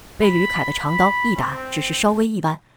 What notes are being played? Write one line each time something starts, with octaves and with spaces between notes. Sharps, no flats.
B5
B5
C4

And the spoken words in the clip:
被吕凯的长刀一打，只是稍微一弯，